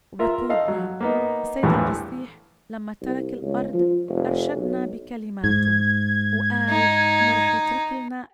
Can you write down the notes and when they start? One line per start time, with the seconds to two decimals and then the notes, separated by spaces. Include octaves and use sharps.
0.19 F4 A#4 E5
0.49 D#4 A4 D#5 F5
0.68 F#3
1.01 A#3 B3 D#4
1.63 A#1 E2 A2 E3 G3
3.01 C2
3.42 C#2
3.73 F3
4.09 F1
4.56 B1
5.44 G#2 G#6
6.70 D#4